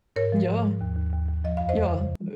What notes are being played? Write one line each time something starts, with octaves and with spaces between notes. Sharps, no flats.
G#2 A#4 C#5
F3
G#2
G#2
D#2
D#2
D#2
D#2
F3 D#5
F2 F5
C5 D#5
F2
C#3